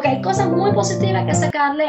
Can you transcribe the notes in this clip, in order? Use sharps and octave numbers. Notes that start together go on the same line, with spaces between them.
C3 G3 E5
C3 G3 A#4
C5
A#2 F3 D5
D5
A#2 F3 D5
A#2 F3 F5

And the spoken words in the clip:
que hay cosas muy positivas que sacarle